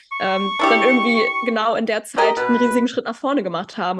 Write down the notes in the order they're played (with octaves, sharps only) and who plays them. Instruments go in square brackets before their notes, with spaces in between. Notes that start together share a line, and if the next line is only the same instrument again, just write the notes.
[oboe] C#6
[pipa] D4 E4 G4
G4 A#4 D#5
[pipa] B2 [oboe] B4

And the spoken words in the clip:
ähm, dann irgendwie genau in der Zeit einen riesigen Schritt nach vorne gemacht haben.